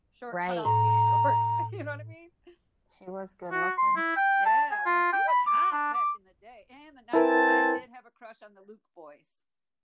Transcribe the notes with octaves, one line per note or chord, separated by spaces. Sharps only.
A2 A#5
F#4
C6
E4
G5
A5
G#5
F4
G5
B5
D6
D4
D6
C4 E4 A#4 B4 G#5 A5